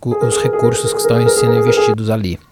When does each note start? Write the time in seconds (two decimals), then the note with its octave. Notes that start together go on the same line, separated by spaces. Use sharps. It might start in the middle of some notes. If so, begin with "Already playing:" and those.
0.11 G#4
0.21 A#4
0.31 G#4
0.43 A#4
0.53 G#4
0.63 A#4
0.74 G#4
0.84 A#4
0.94 G#4
1.04 A#4
1.15 G#4
1.26 A#4
1.37 G#4
1.47 A#4
1.56 G#4
1.67 A#4
1.77 G#4